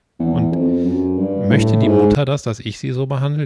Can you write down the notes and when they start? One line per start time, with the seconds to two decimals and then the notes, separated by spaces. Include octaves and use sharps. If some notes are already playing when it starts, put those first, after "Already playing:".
0.19 E2
0.51 F2
0.84 F#2
1.17 G2
1.50 A2
1.83 G#2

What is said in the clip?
Und möchte die Mutter das, dass ich sie so behandle?